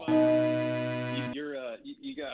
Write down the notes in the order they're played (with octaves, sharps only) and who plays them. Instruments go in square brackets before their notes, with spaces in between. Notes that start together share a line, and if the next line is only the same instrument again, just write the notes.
[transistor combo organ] B2 [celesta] D#4 D#5